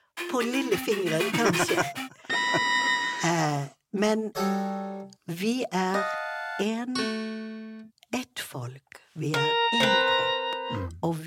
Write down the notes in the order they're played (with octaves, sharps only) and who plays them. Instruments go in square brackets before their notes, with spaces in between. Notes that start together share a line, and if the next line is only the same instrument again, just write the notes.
[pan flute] F4
G4
E4
C4
F#4
A3
A3
D#4
F4
E4
F5
C4
[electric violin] B5 A#6
[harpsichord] G3 D#4 F#4 A4 C#5 D#5
[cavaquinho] D#5 [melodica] F5 F#5 A5
[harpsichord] A3 F#4
[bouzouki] A#4 [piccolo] A#5
[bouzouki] C4 A#4 B4